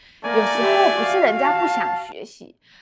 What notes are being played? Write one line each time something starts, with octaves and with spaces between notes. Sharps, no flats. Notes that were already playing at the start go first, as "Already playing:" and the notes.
A3 A#3 A#4 D5 G#5
G4 E5
F#4 F5
A5